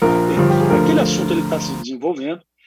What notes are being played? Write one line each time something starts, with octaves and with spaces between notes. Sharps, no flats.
A#1 A#2 F3 A#4
G1 G2 F3
G4
G#4
D2 D3 F3 A#4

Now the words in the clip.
Bem, aquele assunto ele está se desenvolvendo,